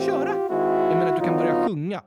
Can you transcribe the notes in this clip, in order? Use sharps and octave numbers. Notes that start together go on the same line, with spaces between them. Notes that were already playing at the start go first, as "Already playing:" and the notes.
Already playing: A2 E3 A3 C4 F4 G4
D#3 G#3 C4 E4 F#4
D3 F#3 B3 D#4 F4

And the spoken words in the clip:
köra? Jag menar att du kan börja sjunga.